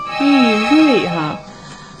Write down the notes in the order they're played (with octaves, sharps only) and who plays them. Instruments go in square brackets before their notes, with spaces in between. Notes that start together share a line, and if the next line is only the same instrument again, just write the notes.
[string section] D#5 G5 G#5 C#6 E6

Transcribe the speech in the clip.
玉瑞哈，